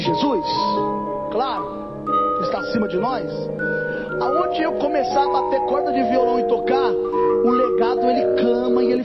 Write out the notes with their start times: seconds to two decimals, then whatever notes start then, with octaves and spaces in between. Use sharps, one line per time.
0.05 D#4 G#4 D5 A#5
0.44 A#5
0.56 D#4 G#4 D5 B5
1.06 D#4 G#4 D5
1.52 B5
1.56 D#4 G#4 D5 D6
2.07 D4 G#4 B4 D5 D#6
2.58 D4 G#4 B4 D5 F6
3.08 D4 G#4 B4 D5
3.58 D4 G#4 B4 D5 F#6
4.09 F#4 B4 D5 F6
4.26 D#6
4.35 D#5
4.44 F5
4.60 F#4 B4 D5 D#5
4.73 D#5
4.85 F5
4.98 F#5
5.11 F#4 B4 D5 G#5
5.26 B5
5.39 A#5
5.52 G#5
5.61 F#4 B4 D5 F#5
5.78 F5
5.94 F5
6.02 D#5
6.10 D#4 F#4 A#4 F5
6.62 D#4 F#4 A#4
7.05 D6
7.12 D#4 F#4 A#4 B5
7.29 D6
7.47 D#6
7.63 D#4 F#4 A#4 D6
7.97 F5
8.14 F#4 A#4 D5 D#5
8.64 F#4 A#4 D5